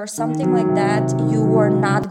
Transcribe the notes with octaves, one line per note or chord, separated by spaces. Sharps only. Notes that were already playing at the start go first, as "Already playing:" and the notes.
D#3
F#3
C3
C3
D#3
F#3
C#3